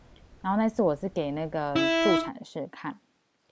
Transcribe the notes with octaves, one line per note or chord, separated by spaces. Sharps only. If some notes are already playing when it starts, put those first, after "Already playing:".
E4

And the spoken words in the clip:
然后那次我是给那个助产士看。